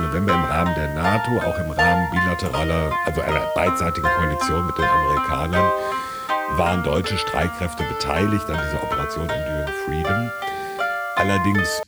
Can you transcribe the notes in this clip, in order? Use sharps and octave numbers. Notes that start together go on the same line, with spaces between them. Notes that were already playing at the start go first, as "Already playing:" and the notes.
Already playing: A3
C4 G4
D#4
A#4 F5 A5
D#4
A#4 F5 A5
F4
A#4 D#5
F4
A#4 D#5
C4
F4 C5
C4
F4 C5
C4
D#4 G4 C5
C4
D#4 G4 C5
A#3
D4 A4
A#3
D4 A4
A3
D#4 A#4
A3
D#4 A#4
G4
D5 F5
G4
D5 F5
F4
A4 D#5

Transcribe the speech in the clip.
November im Rahmen der NATO, auch im Rahmen bilateraler, also einer beidseitigen Koalition mit den Amerikanern, waren deutsche Streitkräfte beteiligt an dieser Operation Enduring Freedom. Allerdings